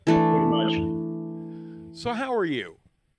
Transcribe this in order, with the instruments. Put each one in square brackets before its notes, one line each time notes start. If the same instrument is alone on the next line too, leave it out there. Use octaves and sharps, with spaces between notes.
[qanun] E3 A3 D4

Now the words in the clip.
Pretty much. So, how are you?